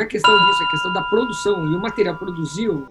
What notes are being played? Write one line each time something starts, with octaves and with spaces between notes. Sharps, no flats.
B5 F6 F7